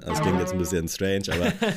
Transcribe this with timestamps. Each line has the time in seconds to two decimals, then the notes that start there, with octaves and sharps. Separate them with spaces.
0.10 A3
0.16 D#3
0.21 A3
0.27 C3
0.33 F#3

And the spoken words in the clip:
Das klingt jetzt ein bisschen strange, aber